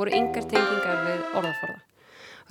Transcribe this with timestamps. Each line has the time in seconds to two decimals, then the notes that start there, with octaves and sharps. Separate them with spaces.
0.12 E2 G4 F5 F#5
0.55 C4 G4 D5 F5 D6 G6 C7
0.89 E4 E5
1.44 A5 F7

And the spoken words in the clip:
voru engar tengingar við orðaforða. Það